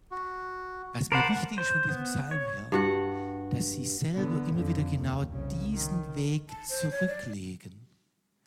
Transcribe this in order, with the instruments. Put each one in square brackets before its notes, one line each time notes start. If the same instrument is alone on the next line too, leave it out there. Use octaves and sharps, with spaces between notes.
[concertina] F#4
[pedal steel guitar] A#4 C5 F#5 [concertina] A5 B5 D6
[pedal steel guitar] C5
B3
C#5
[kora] G2 F#4 F#5
[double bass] D3 B3
F2 D3
D#2
C2 C#3
D#3
[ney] A5
C5
C#5
D5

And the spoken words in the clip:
was mir wichtig ist von diesem Psalm her, dass Sie selber immer wieder genau diesen Weg zurücklegen.